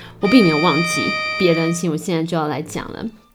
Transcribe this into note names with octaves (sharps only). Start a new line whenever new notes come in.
D#5 D7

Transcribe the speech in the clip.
我并没有忘记，别担心，我现在就要来讲了。